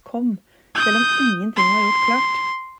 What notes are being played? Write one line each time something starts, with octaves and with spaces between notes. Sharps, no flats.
D#6 G6
C6